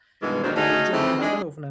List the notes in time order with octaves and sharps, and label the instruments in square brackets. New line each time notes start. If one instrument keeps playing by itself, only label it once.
[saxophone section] G2 B2 D#3 E3 G#3
D2 A#2 D#3 F#3 D4 C5
G#3 A3 C#4 D#4 F#4 G#4
F2 E3 A3 C4
G#3 D4